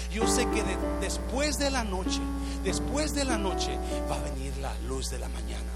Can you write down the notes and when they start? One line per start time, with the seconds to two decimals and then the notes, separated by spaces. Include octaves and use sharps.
0.21 G1 G2 D3 G4
0.51 E4
0.82 D4
2.06 C#4
2.67 A1 G2 D3
3.29 E4
3.50 F#4
3.91 D4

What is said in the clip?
Yo sé que después de la noche, después de la noche va a venir la luz de la mañana.